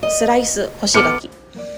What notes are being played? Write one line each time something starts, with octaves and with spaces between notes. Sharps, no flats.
D#5
B3 A4 D6 F6 C#7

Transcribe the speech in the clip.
スライス干し柿。